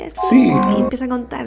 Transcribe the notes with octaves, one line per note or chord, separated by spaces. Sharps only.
E5 F#5 G#5 C6
D4
G3 B3 C5 C6 C#6
G#3 C4 G4 D#5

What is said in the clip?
así. Sí. Y empieza a contar.